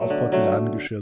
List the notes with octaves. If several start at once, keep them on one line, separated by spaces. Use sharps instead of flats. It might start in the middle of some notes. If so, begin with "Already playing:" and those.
Already playing: F#3 A3 B3
D3
F#3 A3